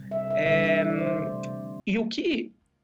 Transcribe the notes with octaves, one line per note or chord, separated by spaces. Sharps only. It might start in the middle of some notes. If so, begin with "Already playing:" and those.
Already playing: C3 G3
E5
E5
D3 G3 E5
E5
D5
C5
D5
C3 E3 A3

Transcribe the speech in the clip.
É, e o que